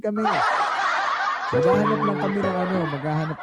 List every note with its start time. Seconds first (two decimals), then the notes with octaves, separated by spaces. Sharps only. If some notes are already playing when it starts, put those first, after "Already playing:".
1.53 B4
1.73 D3
2.43 C#5
2.74 E4